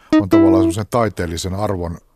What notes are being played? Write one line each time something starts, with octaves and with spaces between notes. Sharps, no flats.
D#4
E4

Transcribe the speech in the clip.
on tavallaan semmoisen taiteellisen arvon